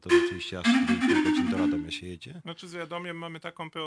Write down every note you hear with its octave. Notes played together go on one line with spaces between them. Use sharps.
F4
A#3
C4
A#3
C4
F4
D#4
D#4
C4
A#3
D4